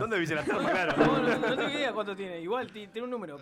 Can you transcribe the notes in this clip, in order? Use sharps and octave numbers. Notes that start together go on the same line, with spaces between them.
D3 D#3 A#3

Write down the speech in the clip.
¿Dónde viste la terma? Claro. No, no, no tengo idea cuánto tiene. Igual ti- tiene un número.